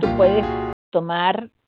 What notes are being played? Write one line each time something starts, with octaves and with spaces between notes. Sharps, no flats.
C2 A#2 F4 G4
F4 G4
F#4 G#4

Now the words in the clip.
Tú puedes tomar